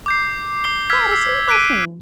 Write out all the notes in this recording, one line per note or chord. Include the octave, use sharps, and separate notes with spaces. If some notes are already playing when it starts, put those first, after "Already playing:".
D6 G6 C7
D6 C7 G7
E6 F6 G6 G#6 B6
E6 B6 C7
D6 F#6 B6 D7 D#7